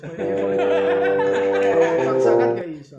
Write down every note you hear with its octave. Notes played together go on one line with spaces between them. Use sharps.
G2
E3
C3
A#2